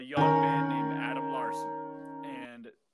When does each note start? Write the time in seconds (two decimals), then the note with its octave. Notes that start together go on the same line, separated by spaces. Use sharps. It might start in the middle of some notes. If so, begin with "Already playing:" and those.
0.17 D#3 C#4 A#4